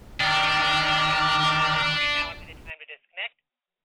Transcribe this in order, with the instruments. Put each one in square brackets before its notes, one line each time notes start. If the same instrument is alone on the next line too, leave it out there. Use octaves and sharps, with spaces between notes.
[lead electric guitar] D#3 [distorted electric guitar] D4 [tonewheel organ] A#5 D6 F6